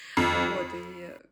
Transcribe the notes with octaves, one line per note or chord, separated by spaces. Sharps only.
F2